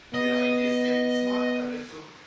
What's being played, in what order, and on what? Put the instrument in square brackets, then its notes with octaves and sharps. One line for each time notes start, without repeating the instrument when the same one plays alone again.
[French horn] B3 [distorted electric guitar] D#5